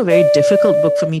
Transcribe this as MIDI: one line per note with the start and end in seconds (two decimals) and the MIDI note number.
0.10 1.06 74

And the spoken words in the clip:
a very difficult book for me